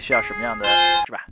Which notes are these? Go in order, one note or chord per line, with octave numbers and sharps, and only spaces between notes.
G#4 C7
F4 C5 G#5